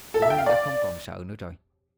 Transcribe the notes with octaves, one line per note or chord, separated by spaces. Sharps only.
A4
E5
G5
F5
D5